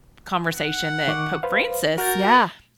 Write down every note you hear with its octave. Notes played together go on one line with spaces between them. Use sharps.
F#5
D#3 C#6 D6
B4 C5 F5
F#4 A#4 G6 A6